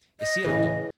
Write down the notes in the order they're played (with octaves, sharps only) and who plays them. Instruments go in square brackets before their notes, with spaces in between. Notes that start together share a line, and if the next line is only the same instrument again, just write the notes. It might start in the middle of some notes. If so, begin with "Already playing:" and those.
[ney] D#5
[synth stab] A2 C#3 E3